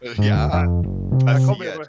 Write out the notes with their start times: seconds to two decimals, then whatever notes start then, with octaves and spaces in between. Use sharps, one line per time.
0.18 G#2
0.35 D2
0.53 F2
0.84 F#1
1.12 C3